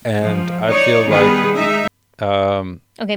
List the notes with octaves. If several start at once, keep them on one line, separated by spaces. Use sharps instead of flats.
G#2 F3
D#4 C#5 D5
D#3 G3 B3 G#4 B4
G#3 D#4 E5